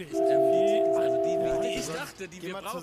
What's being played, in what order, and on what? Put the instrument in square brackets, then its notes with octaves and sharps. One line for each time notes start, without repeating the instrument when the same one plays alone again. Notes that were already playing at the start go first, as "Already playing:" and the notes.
[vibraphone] E4 G4 E5 F5